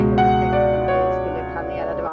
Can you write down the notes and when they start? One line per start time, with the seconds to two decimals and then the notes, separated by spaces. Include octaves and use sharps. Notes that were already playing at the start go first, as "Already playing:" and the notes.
Already playing: C#2 B2 G#3
0.18 F#5
0.53 D5
0.88 C#5